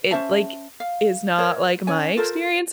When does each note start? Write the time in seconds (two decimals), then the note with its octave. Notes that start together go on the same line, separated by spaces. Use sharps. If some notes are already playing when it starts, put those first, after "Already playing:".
0.11 C#4 C5 E5 A5
0.80 F5
1.38 A#4 C5 C#5
1.87 C#4 C#5 G#5
2.17 F4 A4 A#4 C5